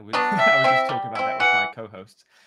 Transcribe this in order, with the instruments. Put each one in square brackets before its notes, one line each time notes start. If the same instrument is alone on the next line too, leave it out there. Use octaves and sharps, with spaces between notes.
[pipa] F#3 B3 D4
[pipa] G3 [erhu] E5
[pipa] C4 E4
G3
C4 E4
[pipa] E3 [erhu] F#5